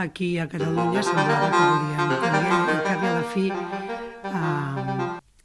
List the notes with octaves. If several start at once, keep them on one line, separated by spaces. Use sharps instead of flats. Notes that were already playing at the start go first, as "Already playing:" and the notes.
G2
A#2
C3
F3
G3
A#3
G3
F3
F3
C3
A#3
G3
F3
D#3
G3
A#3
G3
F3
G3
A#3
G3
F3
G3
G3
F3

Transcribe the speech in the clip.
aquí a Catalunya semblava que volien canviar i al cap i a la fi eh,